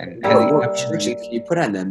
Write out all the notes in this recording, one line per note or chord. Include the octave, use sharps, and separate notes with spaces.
G3 A#3 E4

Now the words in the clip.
And What, what NFL restrictions can you put on them?